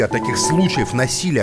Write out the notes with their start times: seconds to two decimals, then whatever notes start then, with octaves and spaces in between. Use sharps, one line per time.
0.11 A2 A5
0.22 B5
0.27 F#3
0.34 B5
0.43 F#3 A5
0.60 F#3
0.76 G#5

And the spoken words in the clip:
о таких случаях насилия,